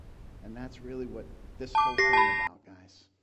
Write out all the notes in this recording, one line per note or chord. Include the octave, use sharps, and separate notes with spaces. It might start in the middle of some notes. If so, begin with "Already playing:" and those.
A5 D6
G4 A#6 C7
A5 B5